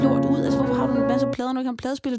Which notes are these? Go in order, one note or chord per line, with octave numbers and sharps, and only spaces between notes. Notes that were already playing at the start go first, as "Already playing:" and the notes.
Already playing: F#1 F2 C#3 F3 C#4
C#2 B2 C#4
B3
C#4
C#4
B2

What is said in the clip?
lort ud. Altså, hvorfor har du en masse plader, når du ikke har en pladespiller?